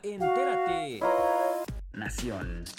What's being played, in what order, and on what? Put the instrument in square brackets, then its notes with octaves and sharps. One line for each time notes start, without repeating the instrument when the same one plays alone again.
[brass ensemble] F#4 [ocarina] F5
[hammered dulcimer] E4 F4 A#5 [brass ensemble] B4 C#5 [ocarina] D#5